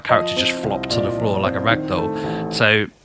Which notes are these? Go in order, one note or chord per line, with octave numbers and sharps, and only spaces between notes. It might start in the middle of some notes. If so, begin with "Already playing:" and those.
F3 D#5
C4
C2
A#2 D5
F3
C4
D#3
A3
A1